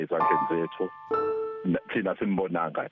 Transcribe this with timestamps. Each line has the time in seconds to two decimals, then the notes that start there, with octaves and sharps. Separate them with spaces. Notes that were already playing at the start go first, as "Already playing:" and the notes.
0.20 A5 C6 D6
1.11 A4 E6